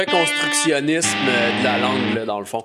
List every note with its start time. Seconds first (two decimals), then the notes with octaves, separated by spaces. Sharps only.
0.08 D4
1.03 G#2 G4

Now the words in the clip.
reconstructionnisme de la langue là, dans le fond.